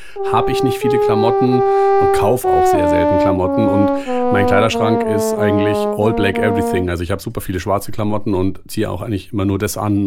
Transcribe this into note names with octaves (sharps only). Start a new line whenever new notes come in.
G4
G#4
G4
G4
F#4
D4
C#4
B3
A#3
A3
G#3
A#3
A#3